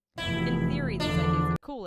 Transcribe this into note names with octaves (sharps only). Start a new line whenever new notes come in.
F1 E2 B2 E4
E2 D3 F3 D4